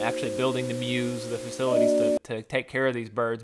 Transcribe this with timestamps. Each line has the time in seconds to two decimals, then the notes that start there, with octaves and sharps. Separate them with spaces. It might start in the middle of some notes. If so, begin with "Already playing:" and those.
Already playing: A#3 D#4 F#4 C5
1.67 D#5
1.70 A#3 D4 F#4 D5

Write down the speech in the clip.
actually building the mews, the facilities to, to take care of these birds.